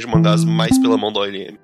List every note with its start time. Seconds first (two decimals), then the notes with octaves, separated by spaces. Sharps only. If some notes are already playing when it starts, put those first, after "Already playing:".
0.14 E3
0.71 C4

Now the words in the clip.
de mangás mais pela mão da OLM.